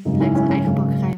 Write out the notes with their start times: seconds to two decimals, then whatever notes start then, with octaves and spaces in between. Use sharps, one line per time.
0.05 G#1 F#2 C#3 D#4
0.20 C#4 E4
0.35 C#4 E4
0.49 C#4
0.65 G#1 F#2 C#3 C#4